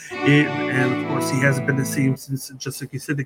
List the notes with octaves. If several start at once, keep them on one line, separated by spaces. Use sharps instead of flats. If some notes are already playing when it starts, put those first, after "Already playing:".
A2 E3 D4 F#4
D4 F#4
D4 F#4
B3 E4
B3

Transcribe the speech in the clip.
It, and of course, he hasn't been the same since, just like you said, the